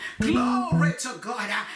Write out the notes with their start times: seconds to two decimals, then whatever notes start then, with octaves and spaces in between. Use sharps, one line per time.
0.20 A3
0.34 B3
0.72 E3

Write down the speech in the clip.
Glory to God.